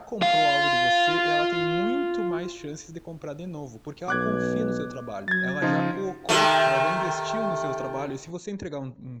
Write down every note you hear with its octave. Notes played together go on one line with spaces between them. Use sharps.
F4 F5
B1 D6 F#6 G#6
F#3 G#6 A6
C#3 F3 D#4 F4
C3 D#3 A3